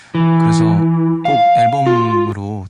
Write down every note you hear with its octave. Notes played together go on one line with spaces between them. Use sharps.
E3
F5
F4